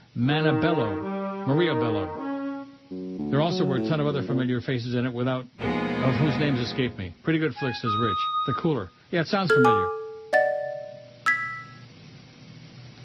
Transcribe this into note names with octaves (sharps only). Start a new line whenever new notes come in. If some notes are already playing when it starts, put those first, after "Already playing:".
D#3
G3
D#3
C#4
F#2
D2
F#3
A2
D2
F#2
A#2
D#2 B2 F3 G#3 B3
G#5
D#6
A4 F6 G#6
G#5 D6
D5 D#5 F#5 A6
E6 G#6 B6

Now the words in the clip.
Mana Bello, Maria Bello. There also were a ton of other familiar faces in it without of whose names escape me. Pretty good flick, says Rich. The cooler. Yeah, it sounds familiar.